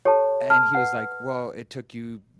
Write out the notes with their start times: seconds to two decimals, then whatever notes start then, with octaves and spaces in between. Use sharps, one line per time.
0.05 G4 A4 C#5 A5
0.50 A5 F6
0.75 B4 F#5